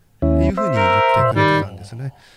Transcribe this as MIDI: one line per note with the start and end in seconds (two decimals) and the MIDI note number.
0.22 0.50 39
0.22 0.50 61
0.22 0.50 64
0.57 1.31 72
0.57 1.31 76
0.76 1.17 70
1.36 1.61 51
1.36 1.57 55